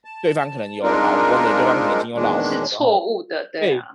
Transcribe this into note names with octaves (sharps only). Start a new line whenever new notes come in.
A5
G#3 C4 D4 D#4 F4 A#4
E2 A#2 D#3 G#3 D4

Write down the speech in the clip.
对方可能有老公了，对方可能已经有老婆，是错误的，对啊。